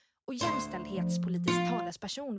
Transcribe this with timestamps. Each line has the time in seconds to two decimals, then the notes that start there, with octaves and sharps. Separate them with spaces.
0.41 D2 A#2 C5
0.97 F3
1.48 F4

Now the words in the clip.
och jämställdhetspolitisk talesperson.